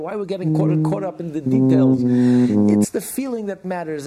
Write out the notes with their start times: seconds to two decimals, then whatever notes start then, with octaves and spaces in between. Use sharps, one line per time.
0.43 D#3
1.46 C3
1.98 B2
2.49 G#2